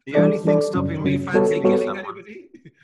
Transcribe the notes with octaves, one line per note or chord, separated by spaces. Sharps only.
E3 G3 D4 A4 D5
E3 G3 D4 A4 D5
F#2 C#3 F#3 C#4
F#2 C#3 F#3 C#4
G3 B3 F#4 A4 C#5
G3 B3 F#4 A4 C#5